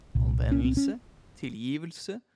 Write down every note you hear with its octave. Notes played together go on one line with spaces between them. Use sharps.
C2 A#2
C#4
C4
C#4